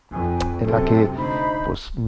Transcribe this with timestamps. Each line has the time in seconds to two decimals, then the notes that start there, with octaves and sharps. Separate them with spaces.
0.12 F2 G#5
0.63 F#2 C3 A4
1.16 D2 D#4 C5 B5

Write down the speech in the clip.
en la que pues